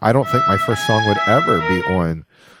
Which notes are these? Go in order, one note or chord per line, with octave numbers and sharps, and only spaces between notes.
E5
G#5
E5
A#4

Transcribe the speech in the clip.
i don't think my first song would ever be on